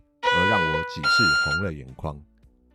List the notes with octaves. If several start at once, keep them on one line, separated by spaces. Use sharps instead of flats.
B4
F6